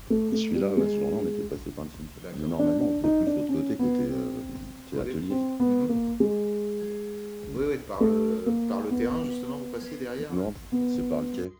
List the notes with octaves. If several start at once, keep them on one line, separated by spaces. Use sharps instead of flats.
A3
A3
G3
G#3
D4
D4
D#4
D4
C#4
B3
C4
C4
B3
A#3
G#3
A3
A#3
B3
B3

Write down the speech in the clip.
Celui-là, ouais, ce jour-là, on était passé par le cimetière. Mais normalement, on faisait plus l'autre côté, côté, euh, côté atelier. Mhm. Oui, oui, par le, par le terrain, justement, vous passiez derrière Non, on passait par le quai.